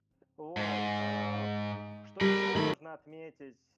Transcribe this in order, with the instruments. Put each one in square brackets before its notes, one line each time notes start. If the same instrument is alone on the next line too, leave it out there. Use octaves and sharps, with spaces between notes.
[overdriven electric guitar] G#2
[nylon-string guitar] G3 [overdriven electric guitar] A#4 B5
[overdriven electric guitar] F#2 B5 [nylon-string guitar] D#3 A3